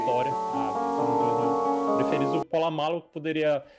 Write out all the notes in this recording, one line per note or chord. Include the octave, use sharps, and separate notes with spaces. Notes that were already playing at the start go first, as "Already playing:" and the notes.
Already playing: A3 D4
G4
F#3
C#4
A#3
D3
F#3
C#4
C#4
G#3
F4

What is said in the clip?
história. Ah, são os dois meus preferidos. O Polamalu poderia